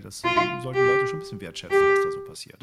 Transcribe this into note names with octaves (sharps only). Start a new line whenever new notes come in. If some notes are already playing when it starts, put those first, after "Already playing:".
F4
G4
G4